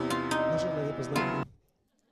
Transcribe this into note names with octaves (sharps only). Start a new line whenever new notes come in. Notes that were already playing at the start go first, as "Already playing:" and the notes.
Already playing: E2 C3 E3
F4
D#4
D#2 C#3 F#3 B3 E4 F4